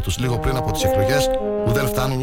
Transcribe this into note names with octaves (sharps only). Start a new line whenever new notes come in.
D#3
C4
C4
G#3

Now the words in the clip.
τους λίγο πριν από τις εκλογές, που δεν φτάνουν